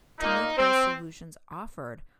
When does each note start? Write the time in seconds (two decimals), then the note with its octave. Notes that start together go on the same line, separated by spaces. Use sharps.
0.19 A#2 A#3 D#4
0.58 C4